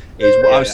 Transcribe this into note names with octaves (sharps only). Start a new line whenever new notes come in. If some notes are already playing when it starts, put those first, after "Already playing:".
C5
C5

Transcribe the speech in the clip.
is yeah, I was yeah.